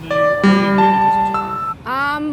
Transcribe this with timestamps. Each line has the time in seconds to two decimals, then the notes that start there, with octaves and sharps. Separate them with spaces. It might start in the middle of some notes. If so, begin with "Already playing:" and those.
0.11 D5
0.44 G3
0.78 A5
1.34 E6